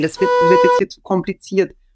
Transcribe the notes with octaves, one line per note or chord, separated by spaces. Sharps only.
B4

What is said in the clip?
Das wird, das wird jetzt hier zu kompliziert.